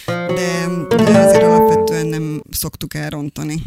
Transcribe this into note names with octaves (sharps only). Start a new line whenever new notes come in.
F3
F#3
A#3
A3
G#3
G3
A3